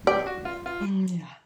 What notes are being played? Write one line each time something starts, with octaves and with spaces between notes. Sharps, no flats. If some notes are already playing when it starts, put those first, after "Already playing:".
G4 D5
F#4
F4
F4